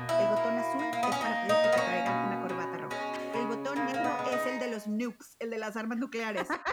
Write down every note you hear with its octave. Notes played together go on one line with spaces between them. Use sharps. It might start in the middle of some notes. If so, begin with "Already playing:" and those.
Already playing: B2 A#3
E4
A#3
A#3
A#3
B3
C#4
A#3 D#4
D#4
A#3
B3
C#4
B2
B2
G#3 C#4
C#3
C#3 A#3
A#3
B3
G#3
D#4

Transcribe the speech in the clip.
El botón azul es para pedir que te traigan una corbata roja. El botón negro es el de los nukes, el de las armas nucleares.